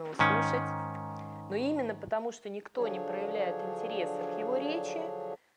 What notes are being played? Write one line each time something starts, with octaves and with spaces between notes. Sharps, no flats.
G#2 D#3 C#4
D3 F3 F#3 D4 G#4 C#5